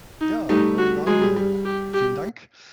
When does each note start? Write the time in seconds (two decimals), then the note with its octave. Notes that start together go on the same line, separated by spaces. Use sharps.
0.21 D#4
0.49 G3 A3 D#4
0.78 F#4
1.06 F#3 G#3 G#4
1.22 G3
1.36 G3
1.65 G4
1.94 G4